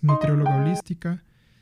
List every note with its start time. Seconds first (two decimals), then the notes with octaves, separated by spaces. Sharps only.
0.09 D#4 C6
0.21 D#5
0.26 D#4
0.42 G#3 G5
0.58 G#3